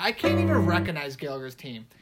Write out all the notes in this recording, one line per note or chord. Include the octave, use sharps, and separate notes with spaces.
G2 E4 C#5 D5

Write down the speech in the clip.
I can't even recognize Gallagher's team.